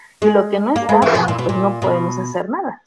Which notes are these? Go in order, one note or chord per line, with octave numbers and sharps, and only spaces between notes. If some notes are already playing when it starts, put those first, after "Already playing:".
G#3
A#3
G#3
E3
B2
A#2
B2
A#2
B2